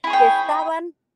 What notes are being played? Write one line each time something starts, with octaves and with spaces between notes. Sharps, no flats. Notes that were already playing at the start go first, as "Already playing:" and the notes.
E4 G#4 C#5 G5